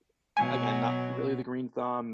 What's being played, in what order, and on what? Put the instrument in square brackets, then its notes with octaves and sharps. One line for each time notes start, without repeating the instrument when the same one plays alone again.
[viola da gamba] B2 F#3 [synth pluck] G#5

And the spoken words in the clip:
again, not really the green thumb.